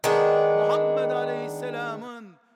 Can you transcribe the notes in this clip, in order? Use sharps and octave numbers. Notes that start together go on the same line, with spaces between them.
D#3 G#3 B3 D4